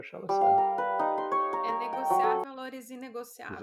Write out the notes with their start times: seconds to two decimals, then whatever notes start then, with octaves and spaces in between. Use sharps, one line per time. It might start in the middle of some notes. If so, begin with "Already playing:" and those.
0.29 G3
0.41 F5
0.58 A#4
0.78 B4
0.99 D#4
1.18 C6
1.32 C#5
1.53 A#5
1.68 A#4
1.93 G5
2.10 F#3
2.23 A4